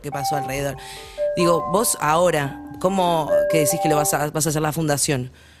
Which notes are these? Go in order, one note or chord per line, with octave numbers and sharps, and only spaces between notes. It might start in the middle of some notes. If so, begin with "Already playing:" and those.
G5
G4
G4
A5
A4
D5
C6
F#5
A#5
F#5
A#5
D4
D4
G4
D4
D5
G4
G5
G4